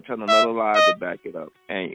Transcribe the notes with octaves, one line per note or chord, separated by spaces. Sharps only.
E5
D#5